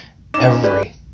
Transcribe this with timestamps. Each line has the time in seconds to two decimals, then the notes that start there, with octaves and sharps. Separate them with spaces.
0.34 C#4 D#4 D6 E7
0.64 G4 B4 D5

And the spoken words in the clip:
every